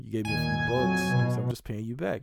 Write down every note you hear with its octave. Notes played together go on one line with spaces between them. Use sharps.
D#2 A#2 G#5
F2 F#3
B2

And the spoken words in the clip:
You gave me a few bucks. I said, I'm just paying you back.